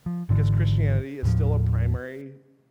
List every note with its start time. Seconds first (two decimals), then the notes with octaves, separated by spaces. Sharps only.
0.06 F3
0.29 G#1 G#2 D3 E3
1.23 D#2 A2 F3